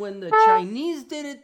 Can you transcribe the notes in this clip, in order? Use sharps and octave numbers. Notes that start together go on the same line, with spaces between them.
A4